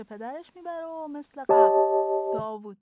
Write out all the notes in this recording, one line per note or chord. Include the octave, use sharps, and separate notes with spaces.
G4 C#5 D#5 A5